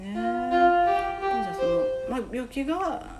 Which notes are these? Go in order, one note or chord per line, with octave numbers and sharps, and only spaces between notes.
F4
F4
G4
G4
C5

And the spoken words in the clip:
やっぱりじゃあその、まあ、病気が、